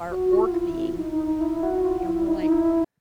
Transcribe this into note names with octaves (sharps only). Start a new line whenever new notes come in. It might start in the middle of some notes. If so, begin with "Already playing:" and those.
F#4
F4
E4
D#4
D#4
D#4
E4
F#4
F4
E4
D#4
D#4
E4